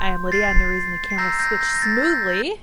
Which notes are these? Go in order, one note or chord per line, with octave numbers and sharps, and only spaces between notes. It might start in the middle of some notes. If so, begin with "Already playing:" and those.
Already playing: C6 G6
A6 C7
C7
A#5 E6 G6 A#6
G6 A#6
G6 A#6
A#6
A6
G6